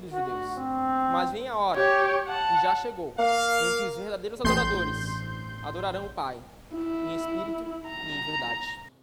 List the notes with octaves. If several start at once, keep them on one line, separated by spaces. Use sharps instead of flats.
F#4
C4
G4 C#5
F#5 A5
A#3 F5
A1 C6 G6
E4
A#5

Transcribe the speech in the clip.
dos judeus. Mas vem a hora, e já chegou, em que os verdadeiros adoradores adorarão o Pai em espírito e em verdade,